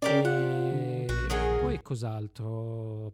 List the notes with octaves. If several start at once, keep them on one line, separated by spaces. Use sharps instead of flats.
C#4 G4 A#4 D5
F4 F#5
D3
A#1 F#4
D#3 F#3 G#4
C#2